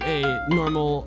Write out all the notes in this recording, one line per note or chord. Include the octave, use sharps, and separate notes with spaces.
G4
F5
C6
D#6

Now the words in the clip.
a normal